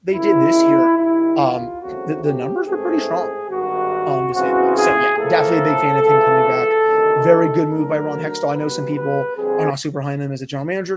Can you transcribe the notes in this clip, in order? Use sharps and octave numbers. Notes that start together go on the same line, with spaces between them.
C#2 C3 D#3 E4
G2 D#3 G3 E4
F4
E2 C#3 F#3 A3 C4 F#4
G4
A1 G#2 E3 A3 C4 G#4
G#1 G2 D#3 F#4
E2 C#3 E3 G#3 C4 F#4
G#4
A2 F3 A#3 A4
C#2 C#3 E3 A3
D2 C3 D#3 F#3
D2 D3 F#3 A#4
B1 B2 G3 B3 B4
B4
F2 D3 G3 C4 G#4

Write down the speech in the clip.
they did this year, um, the, the numbers were pretty strong. Um, to say the least. So yeah, definitely a big fan of him coming back. Very good move by Ron Hextall. I know some people are not super high on him as a general manager.